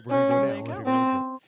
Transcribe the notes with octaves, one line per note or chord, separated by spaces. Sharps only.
C#4
C4